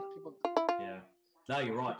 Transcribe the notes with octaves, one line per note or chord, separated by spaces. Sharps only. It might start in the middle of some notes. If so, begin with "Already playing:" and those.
Already playing: G4
F4
E4
F4